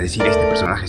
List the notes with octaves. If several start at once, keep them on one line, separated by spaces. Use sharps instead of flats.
A3 A#4 D5